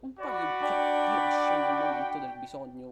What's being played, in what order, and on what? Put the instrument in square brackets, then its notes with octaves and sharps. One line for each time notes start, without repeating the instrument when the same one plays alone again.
[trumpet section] F#4 D5 B5
[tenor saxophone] D4 [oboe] G5